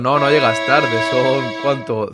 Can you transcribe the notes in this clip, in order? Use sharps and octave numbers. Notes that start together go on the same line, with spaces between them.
E4 C#5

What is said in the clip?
No, no llegas tarde, son ¿cuánto?